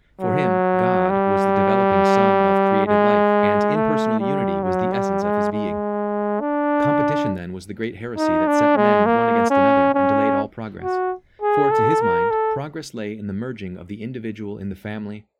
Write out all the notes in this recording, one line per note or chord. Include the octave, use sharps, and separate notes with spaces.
F#3
G3
G#3
A3
G3
F#3
G3
G#3
G#3
D4
D#4
D4
G#3
A#3
C#4
C#4
F#4
G#4
A4
A#4
A4